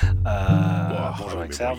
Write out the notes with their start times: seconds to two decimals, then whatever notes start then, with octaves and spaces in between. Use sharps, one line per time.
0.02 E1 F#2
0.48 G#2 D#3 F3 D4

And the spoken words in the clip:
Euh, Wow, bonjour ah Exerve.